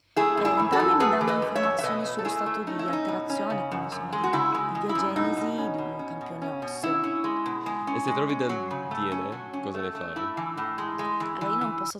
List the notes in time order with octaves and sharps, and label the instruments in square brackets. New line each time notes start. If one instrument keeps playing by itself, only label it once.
[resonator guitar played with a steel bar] A3 E4 G#4
F#2
E4 G#4
E3
F#4 A4
F#2
A3 G#4 B4
E3
B4 D#5
F#2
C#5 E5
F#2
E5
B2 B4 D#5
A3
A4
A3 E4 G#4
A3
C#4 D#4
E4
C#4
D#4
B2
C#4
C#3
F#2
F#2
G#3
F#4
C#3 E4
G#3
G#3
E4
F#2
B2 D#4
B2
C#4
B2
C#4
B2
C#4
B2
C#4 E4
C#4
G#3
B2
G#3
C#4
G#3
C#4
F#3
C#3
A3
C#4
F#3
C#4
A3
A3
A2 E4
E3
A2
G#3
G#3
E3
E3
E3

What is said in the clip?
Eh, entrambi mi danno informazioni sullo stato di alterazione, quindi insomma di, di diagenesi di un campione osseo. E se trovi del DNA, cosa ne fai? Allora io non posso